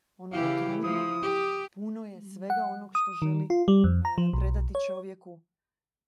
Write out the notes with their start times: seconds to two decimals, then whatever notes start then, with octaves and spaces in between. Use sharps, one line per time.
0.33 C#3 E3 E4 G4 F5
0.84 F3 D#6
1.22 G4
2.50 F#5
2.95 D#6
3.22 D#3
3.50 F4
3.68 G3
3.84 F2
4.05 A#5
4.18 F3
4.33 B1
4.75 C#5